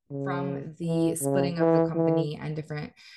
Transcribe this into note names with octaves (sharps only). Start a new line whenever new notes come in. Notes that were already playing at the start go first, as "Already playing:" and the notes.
C#3
E3
C#3
E3
E3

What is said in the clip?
from the splitting of the company and different